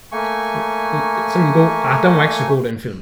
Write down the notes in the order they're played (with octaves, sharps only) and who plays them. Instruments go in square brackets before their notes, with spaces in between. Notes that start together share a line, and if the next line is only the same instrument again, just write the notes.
[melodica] A3 A#3 G#5 C#6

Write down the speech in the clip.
Sådan en god, ah, den var ikke så god, den film.